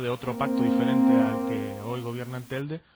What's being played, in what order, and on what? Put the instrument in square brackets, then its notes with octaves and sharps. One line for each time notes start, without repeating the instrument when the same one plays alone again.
[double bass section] A#3 C4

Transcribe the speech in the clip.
de otro pacto diferente al que hoy gobierna en Telde